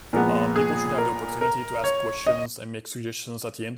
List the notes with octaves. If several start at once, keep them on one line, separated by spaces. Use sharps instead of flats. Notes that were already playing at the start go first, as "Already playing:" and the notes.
A#2 F3 G#3 B3 A#4
G#4
A#4
A#4
C#5
D#5